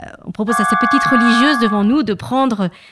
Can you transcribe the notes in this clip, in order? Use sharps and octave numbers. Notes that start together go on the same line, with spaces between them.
F5 F#5 G#5 C#6 D6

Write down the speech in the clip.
on propose à ces petites religieuses devant nous de prendre